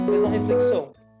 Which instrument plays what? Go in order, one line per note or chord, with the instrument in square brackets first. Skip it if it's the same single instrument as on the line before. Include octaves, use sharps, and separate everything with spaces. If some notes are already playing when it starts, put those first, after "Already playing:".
Already playing: [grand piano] F#3 B3
[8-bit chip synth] G#4
[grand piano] G#2
[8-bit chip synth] B4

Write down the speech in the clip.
Através de uma reflexão.